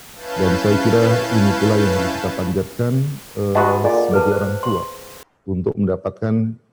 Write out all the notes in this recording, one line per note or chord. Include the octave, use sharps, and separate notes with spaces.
C#4 E4 B4 F5 A5 G6
G#3 F#4 B4 D#5 F#5 A5
A#2 G#4 D#5
G#4 B4 A5
C5
C6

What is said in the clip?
Dan saya kira ini pula yang harus kita panjatkan uh, sebagai orang tua untuk mendapatkan